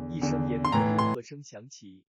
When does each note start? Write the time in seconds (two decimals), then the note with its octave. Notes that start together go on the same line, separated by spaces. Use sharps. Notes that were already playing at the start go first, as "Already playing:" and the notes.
Already playing: E2 D3
0.22 E2 D3
0.65 C6
0.72 A2 E3 A#5
0.99 C6